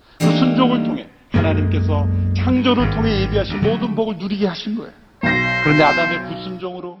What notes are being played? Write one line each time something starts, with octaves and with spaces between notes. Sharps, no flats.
E3 G3 A3 A#3 D4 D#4
B1 F#2 G#3 A#3
G2
G#1 G2
D2
D3 F#3 G3 A3
B1 C5 F5 A#6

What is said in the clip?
그 순종을 통해 하나님께서 창조를 통해 예비하신 모든 복을 누리게 하신 거예요. 그런데 아담의 불순종으로